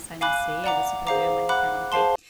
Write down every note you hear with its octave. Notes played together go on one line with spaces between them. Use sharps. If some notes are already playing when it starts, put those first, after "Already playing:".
F5 G#5 B5 D6 F#6
D5 F#5 A#5 D6
G#4 C5 F5 A#5 D6
F#5 B5 D6 F#6
G#4 C5 F5 A5 C6